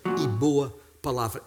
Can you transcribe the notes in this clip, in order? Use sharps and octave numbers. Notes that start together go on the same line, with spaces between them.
F#2 A#2 F#3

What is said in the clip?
e boa palavra.